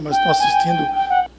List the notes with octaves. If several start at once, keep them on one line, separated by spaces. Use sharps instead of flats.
G5
G#5
G5
G5
G5
F#5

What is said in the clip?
mas estão assistindo,